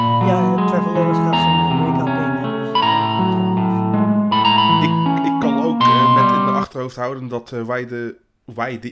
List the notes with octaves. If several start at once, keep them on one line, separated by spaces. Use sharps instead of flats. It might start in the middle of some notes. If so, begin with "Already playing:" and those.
Already playing: A#2 B5
F#3
G#3
E3
E2 A#5
C3
C#4
A3
B5
A2 A#5
F#3
A2
G#3
A2 B5
A#5
B5
E3
C#4
A#3
B2 C6
G3